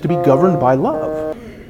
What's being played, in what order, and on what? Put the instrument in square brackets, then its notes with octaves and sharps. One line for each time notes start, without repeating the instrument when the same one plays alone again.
[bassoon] F3
D#3